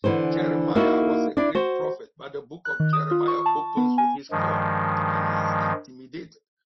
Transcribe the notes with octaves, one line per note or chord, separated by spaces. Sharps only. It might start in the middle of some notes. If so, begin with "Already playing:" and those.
D3 E3 B3 C5
A#3 D#4 E4 F#4
D4 E4 D5
F#4 C5
F#6
D#3
D#6
F4
C#6
A5
B3
G#5
G2 D#3 F3 G#3